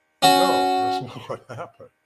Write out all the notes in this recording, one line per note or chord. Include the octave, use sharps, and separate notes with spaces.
C#4 F#4